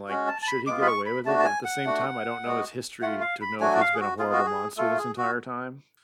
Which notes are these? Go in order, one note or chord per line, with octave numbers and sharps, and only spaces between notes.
G#3 C#4 F#4
A5
A5
B5
G#3 B3 F4 D6
B5
C#6
B5
A3 D4 F#4 A5
A5
G#5
F#5
A3 D4 F#4
G#3 B3 F#4
A3 F4 F#5
F5
B5
F#3 A3 D4 F#4 G#5
D5
F5
G#4
F#4
G#3 B3 F4 G#4
F#4
G#4
A3 F4 A4
G#4
F#4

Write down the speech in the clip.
Like, should he get away with it? But at the same time, I don't know his history to know if he's been a horrible monster this entire time.